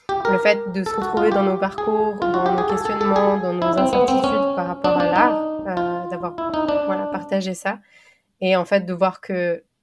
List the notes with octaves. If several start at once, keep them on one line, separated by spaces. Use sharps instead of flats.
G4
A#4
A4
F#4
F4
G4
G#4
F4
F#4
G4
G#4
A4
A4
A4
G#4
E4
C4
B3
C4
C#4
D4
D4
D#4
F4
E4
D#4
D4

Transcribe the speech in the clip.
Le fait de se retrouver dans nos parcours, dans nos questionnements, dans nos incertitudes par rapport à l'art, d'avoir voilà, partagé ça. Et en fait, de voir que,